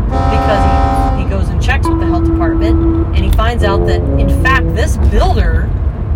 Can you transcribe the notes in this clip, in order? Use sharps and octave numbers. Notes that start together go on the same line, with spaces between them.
C#3 C4
E4
F2
C#3
E3